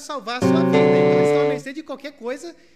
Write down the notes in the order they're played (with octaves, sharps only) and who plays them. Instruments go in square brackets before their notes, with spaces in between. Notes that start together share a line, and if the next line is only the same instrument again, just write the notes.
[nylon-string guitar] C3 F#3
[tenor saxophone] D3